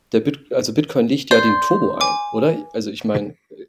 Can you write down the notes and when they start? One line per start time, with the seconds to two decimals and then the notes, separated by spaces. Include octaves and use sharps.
1.31 C5 D5
2.01 G#5 D6